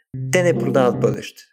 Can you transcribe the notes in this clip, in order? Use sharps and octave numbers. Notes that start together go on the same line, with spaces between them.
C3
G3 A#3 F4
C3